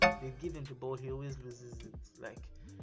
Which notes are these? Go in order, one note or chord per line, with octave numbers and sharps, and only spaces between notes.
C#5 F5 F#5 A5 D#6